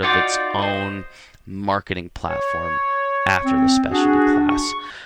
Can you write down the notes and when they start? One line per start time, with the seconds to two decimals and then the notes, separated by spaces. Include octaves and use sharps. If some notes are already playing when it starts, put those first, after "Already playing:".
0.02 D#4 F4 F#4 D5
0.59 C5 D#5
2.29 C#5
3.44 C4
3.91 D4 F#4 G#4
4.49 C#6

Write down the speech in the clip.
of its own marketing platform after the specialty class.